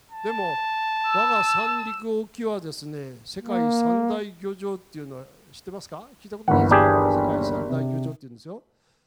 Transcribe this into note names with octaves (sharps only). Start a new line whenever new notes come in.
A5
E6
A#3
G1 D#2 E3 F#5
D4 G4 G#4
C3